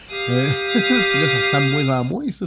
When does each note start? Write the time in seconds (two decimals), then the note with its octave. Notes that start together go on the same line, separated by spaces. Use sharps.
0.11 G4 F5 D#6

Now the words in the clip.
Euh, puis là, ça se prend de moins en moins, ça.